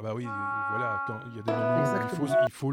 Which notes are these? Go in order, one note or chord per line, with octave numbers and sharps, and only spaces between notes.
C#4
B3 E4 E5
F#4 E5